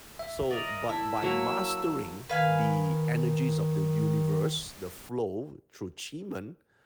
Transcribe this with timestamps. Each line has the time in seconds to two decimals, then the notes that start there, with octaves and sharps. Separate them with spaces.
0.19 E5
0.50 A#4 D5 D#5
0.89 E4 A5 E6
1.23 F#3 A#3 E4
2.29 D#3 B4 F5 G#5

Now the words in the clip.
So but by mastering the energies of the universe the flow through Chi Men